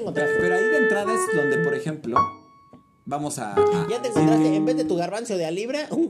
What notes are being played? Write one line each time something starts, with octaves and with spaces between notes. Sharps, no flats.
A4
F#4
A4
C#6
G#4
D#3